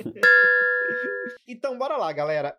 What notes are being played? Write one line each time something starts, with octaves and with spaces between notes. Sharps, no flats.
B4 F6 G#6 A6